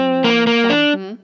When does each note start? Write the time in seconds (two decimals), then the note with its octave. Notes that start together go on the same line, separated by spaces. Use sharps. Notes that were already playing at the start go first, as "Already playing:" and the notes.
Already playing: C4
0.24 A#3
0.47 A#3
0.70 D4